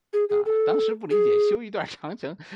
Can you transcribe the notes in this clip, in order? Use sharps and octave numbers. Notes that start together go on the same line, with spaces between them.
G#4
G#4
A4
G#4